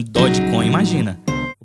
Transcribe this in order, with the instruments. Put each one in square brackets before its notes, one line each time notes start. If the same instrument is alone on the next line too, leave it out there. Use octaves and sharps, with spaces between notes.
[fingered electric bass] A#1 C#3 [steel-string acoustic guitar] F#3 D#4
[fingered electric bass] A1 A2 F3
[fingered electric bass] C2 D3 B3 [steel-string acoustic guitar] C5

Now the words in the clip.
Dogecoin. Imagina o